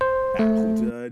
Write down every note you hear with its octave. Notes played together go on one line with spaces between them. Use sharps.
C5
A3